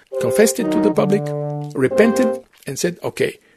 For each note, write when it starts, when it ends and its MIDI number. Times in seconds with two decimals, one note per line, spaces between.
0.13 0.50 67
0.13 0.50 72
0.59 0.92 51
0.59 0.92 54
0.59 0.92 63
0.93 1.68 50
1.90 2.34 44
1.90 2.34 58
1.90 2.34 60
1.90 2.34 67
1.90 2.34 72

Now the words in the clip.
confessed it to the public, repented, and said, okay,